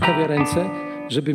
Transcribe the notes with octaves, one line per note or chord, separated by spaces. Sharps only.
C2 F2 E4 G4 B4 A#5
B3 D4